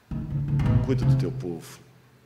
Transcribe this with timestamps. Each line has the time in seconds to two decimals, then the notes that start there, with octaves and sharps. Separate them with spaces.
0.11 D#3
0.30 D3
0.48 D3
0.59 G#2
0.66 B2
1.02 C3